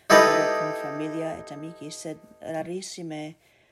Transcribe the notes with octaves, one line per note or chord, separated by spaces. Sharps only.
D#4 E4 G4 A4 B4 D#5